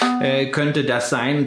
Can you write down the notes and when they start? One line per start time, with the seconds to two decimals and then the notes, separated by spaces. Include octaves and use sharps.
0.01 B3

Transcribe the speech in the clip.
äh, könnte das sein.